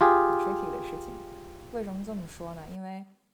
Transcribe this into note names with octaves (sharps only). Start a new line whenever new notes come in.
F4 G4 G#4